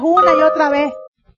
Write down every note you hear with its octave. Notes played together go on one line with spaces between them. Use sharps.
D#6
C5
D6
B4
D#5